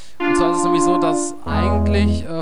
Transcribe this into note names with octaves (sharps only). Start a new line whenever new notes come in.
D4 F4
E2 G#3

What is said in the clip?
Und zwar ist es nämlich so, dass eigentlich äh,